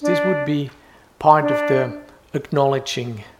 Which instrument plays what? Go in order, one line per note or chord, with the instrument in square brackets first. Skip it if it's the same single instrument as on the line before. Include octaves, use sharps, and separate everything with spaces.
[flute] D4
D4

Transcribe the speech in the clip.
This would be part of the acknowledging